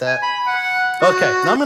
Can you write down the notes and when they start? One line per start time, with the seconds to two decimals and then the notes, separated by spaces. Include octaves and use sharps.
0.07 G#5
0.23 B5
0.47 F#5
1.02 F#4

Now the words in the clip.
that? Okay now i'm